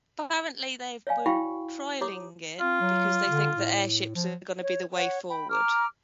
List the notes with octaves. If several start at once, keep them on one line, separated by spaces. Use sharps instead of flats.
C#5 D5 F5 G#5
E4 F#4 F5 G5 B5 C#6
G4 C#5 A#5 D6 D#6
C4 F4
F#3
D3
A2
F3
C#5
C#5 F#5
G5 B5
A#5 D6 F6